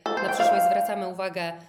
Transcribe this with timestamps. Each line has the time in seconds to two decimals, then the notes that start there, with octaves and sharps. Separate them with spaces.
0.06 A4
0.17 C5
0.28 G5
0.40 F5